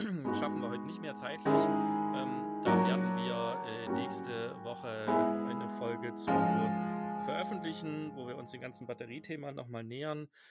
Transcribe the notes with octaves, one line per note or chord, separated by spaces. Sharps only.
G#3 B3 D#4 F#4
D#3 G#3 C#4 E4 G#4
F#3 A#3 D4 F#4
G3 A#3 C#4 F#4
G#3 B3 E4 G#4
F3 G#3 C#4 F4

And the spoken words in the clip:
schaffen wir heute nicht mehr zeitlich. Ähm, da werden wir äh, nächste Woche eine Folge zu veröffentlichen, wo wir uns dem ganzen Batteriethema nochmal nähern.